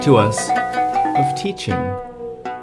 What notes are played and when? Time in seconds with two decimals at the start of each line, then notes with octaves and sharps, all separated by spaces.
0.19 C5 B5
0.38 F5
0.48 D#4 F#5
0.58 F5
0.77 D#4 F#5
0.95 G5
1.05 D#4
1.15 F#5